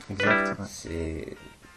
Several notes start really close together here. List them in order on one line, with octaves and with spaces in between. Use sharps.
B4 D4 G3 E4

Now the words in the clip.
Exact. ouais. C'est,